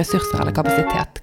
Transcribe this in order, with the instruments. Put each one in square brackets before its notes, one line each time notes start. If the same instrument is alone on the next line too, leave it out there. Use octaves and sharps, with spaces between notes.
[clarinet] G#4
[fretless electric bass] G2
[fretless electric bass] C#4 [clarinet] A#4 [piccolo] F5
[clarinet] F#4 [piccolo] A5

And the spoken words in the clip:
ressurser eller kapasitet.